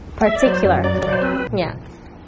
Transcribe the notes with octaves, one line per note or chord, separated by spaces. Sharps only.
E5
D5
F#3 C5
F#2
F#3 D5
F#3 D5
C5
C4 B4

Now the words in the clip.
particular. Right. Yeah.